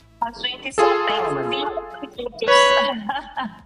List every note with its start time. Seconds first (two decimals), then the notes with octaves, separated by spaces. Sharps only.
0.78 F4 G#4 A4
2.48 B4 C#5 B5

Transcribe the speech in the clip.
A gente só tem Fala, cinco minutos.